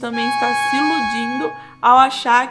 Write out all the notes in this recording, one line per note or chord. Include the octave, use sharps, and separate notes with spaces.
G#5 C#6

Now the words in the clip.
também está se iludindo ao achar